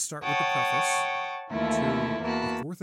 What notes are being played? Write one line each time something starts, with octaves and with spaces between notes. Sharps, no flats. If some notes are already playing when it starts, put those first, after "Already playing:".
C#5 F#5 G5 A5 C#6 D#6
D#2 E3 A3 E4 F4 A4
E2 A#3 F#4 A5 B5